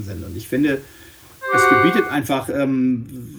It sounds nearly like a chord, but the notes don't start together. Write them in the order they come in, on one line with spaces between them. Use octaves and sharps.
C5 G4 F#5 F#4